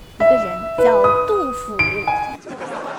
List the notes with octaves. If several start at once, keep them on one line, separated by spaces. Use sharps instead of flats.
E5
B4
D#6
D7
G#5